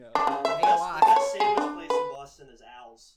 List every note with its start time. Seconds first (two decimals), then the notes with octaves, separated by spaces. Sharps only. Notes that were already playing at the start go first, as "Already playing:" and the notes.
0.15 D4
0.27 C#3
0.45 E5
0.63 G#5
1.02 A5
1.16 C#5
1.40 G#4
1.57 D4
1.90 B4